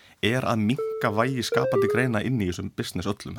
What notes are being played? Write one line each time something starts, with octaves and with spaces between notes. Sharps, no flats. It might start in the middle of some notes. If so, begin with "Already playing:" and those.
A4
A#4
C5
G4
G#4